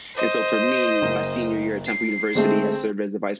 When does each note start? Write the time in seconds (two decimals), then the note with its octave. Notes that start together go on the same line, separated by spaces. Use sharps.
0.15 C5 D#5
1.02 F#1
1.87 C7
2.35 D3 G#3 A3 C4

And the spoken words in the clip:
And so for me, my senior year at Temple University, I served as the vice